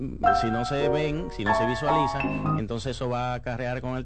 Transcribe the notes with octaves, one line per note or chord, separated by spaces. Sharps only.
F5 F#5 E6 G6
F#4 A#4 D5
E5 A5 C#6 G#6 A6
E5 G#5 A#5 C#6
G#1 E7
D#3 D#6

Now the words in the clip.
si no se ven, si no se visualizan, entonces eso va a acarrear con el